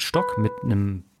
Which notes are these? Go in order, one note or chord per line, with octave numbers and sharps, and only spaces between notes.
B4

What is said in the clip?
Stock mit einem